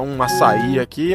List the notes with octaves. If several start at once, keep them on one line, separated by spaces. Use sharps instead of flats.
C3 F#3 G#5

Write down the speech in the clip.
um açaí aqui,